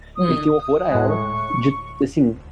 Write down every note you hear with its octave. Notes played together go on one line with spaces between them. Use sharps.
D#6
A2 G#3 F#6
C#6